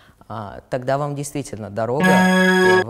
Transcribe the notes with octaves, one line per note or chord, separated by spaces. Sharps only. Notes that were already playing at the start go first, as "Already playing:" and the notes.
F#3 G#6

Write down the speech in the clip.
а, тогда вам действительно дорога в